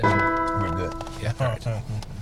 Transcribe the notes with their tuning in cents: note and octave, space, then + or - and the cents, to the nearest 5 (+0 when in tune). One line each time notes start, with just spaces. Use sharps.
E4 +0 B4 +30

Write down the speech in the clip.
I mean, We're good. yeah. All right.